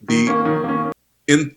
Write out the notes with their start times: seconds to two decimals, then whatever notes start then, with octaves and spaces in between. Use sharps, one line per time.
0.08 D#3
0.27 A#3 C#4
0.45 D#3
0.64 A#3 C#4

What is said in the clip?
the in